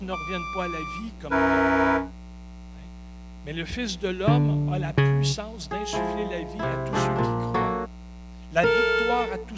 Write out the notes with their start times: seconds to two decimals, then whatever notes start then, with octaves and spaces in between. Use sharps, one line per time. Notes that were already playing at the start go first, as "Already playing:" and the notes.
0.13 D6
1.31 F#2 E4 A#4 B4
4.27 D3
4.98 C#3
5.71 G#4
5.93 F3 G#3 E4
6.59 C3 E4
6.93 C3 F3 G#3 D4
7.16 A#2 D4
7.54 F#3 A#3 F#4 A4
8.63 A4 A#4 F6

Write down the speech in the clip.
ne reviennent pas à la vie comme Dorca. Mais le Fils de l'homme a la puissance d'insuffler la vie à tous ceux qui croient, la victoire à tous